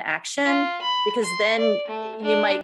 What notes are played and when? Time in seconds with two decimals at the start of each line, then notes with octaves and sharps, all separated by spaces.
0.45 F4
0.82 B5
1.22 C6
1.58 D5
1.88 A3
2.22 D4